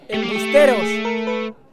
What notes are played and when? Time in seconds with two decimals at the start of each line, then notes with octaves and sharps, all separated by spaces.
0.13 A3 G4
0.22 A#3
0.31 A3 G4
0.54 G#4
0.60 G4
0.81 G#4
1.05 A#4
1.27 B4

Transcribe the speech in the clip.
Embusteros.